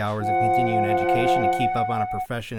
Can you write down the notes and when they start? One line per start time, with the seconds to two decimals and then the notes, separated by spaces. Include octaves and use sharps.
0.21 F3 F#5